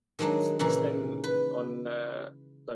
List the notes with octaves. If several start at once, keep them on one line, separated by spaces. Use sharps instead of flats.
D#3 F#3 G#3 D4 D#4
A#2 C#3 E3 D#4 G#4 A#5
B4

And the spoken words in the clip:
et Sten on, ta